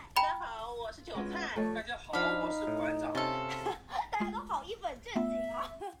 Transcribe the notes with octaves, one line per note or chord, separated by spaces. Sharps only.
G5 A#5 B5
G#3 B3 C#4 D#4 F4 F#4
F3 G3 A3 C#5 D5 A5
F3 D4 D#4 F5 B5
A2
C3 C#4 F4 A4
G#3 A3 F4
A3 B3 F4 E5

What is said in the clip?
大家好，我是韭菜。大家好，我是馆长。大家都好一本正经啊，